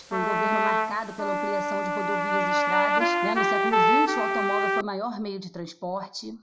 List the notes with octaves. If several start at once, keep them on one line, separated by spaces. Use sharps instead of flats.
A3
D4
F4
G4
A4
G4